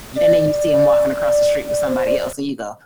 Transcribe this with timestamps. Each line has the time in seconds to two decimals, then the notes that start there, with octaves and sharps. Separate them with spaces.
0.16 D5
0.41 D5
0.67 D5
1.68 D5
1.87 C5
2.07 D5